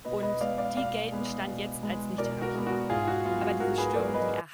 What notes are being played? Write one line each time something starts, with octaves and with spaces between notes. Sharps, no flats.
B2 B4 D#5
B4 D#5
G#3 B3 D5 F5
D5 F5
B2 D5 F5
G#3 B3
B2
G#3 B3
B2 A#4 D5
F#4 A#4
G#3 B3
F#4
G#2 F4 G#4
F#4
F#3 B3 F4
F#4
G#2 F#4 A#4
G#4 B4
F#3 B3 A#4 D5
B4 D#5